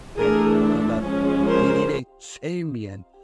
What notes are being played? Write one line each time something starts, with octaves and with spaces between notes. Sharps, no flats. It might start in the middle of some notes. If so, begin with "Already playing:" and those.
E3 A3 D4 G#4 A#4
F3 G#3 C#4
A#4 C5